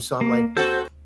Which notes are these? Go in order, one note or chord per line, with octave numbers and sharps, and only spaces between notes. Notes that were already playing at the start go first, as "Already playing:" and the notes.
A#3
C4 F#4 A4 C5 G6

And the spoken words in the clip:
So I'm like,